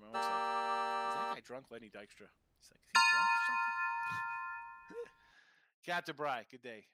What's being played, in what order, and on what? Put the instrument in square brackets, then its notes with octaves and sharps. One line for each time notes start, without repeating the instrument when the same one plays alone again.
[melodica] A#3 G4 D5 E6
[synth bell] A#5 C6 F6 A6 D#7